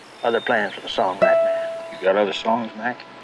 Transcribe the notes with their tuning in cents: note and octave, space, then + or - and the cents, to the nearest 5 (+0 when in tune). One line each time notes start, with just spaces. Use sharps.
E5 +5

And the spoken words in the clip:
other plans for the song right now. You got other songs, Mac?